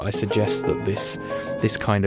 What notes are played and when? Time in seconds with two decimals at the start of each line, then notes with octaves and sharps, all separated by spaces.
0.14 F2 G#4
0.31 A#4
0.47 C3 G#4
0.64 G#4
0.80 D#2
0.97 C5
1.13 F1
1.30 C#5
1.47 F#1 C#5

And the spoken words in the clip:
I suggest that this this kind